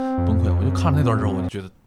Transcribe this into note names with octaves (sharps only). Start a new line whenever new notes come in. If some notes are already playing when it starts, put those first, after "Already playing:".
Already playing: C4
F2
F#2 C4
F2
A#2
A2
F#2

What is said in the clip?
崩溃。我就看了那段之后，我就觉得